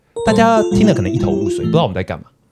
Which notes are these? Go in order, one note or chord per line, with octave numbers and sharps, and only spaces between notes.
A#4
A#2 G3 A4 C5
F4 A4
A#2 G3 F4 A4
E4 G4
F4
E4
A#2 G3 F4
E4 G4
E4
F4
A2 E3 A3